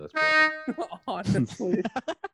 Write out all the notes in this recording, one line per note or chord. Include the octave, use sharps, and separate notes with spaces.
D#4